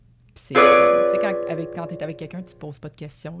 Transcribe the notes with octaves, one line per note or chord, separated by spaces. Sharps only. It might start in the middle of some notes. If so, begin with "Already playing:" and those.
C4 F4 G#4 B4 C#5 D5